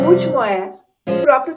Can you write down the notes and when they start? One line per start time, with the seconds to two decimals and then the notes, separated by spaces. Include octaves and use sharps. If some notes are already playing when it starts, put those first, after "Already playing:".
Already playing: F2 C3 G3
1.07 F3 G#3 C#4 F4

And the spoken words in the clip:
último é o próprio